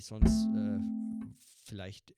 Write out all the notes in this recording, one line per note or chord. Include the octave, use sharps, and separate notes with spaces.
A3 C4